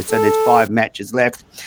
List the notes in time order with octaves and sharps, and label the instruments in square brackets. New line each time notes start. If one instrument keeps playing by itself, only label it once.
[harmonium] A4